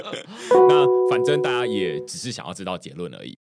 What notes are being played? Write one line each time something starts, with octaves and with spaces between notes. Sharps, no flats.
F#4 B4